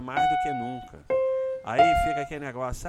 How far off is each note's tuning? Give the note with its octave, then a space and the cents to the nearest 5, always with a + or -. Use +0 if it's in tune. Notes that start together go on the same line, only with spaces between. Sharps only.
F#5 -10
C5 +5
F5 -5